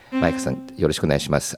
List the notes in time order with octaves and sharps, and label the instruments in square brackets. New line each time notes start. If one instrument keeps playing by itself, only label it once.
[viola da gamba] C4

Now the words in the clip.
マイカさん、よろしくお願いします。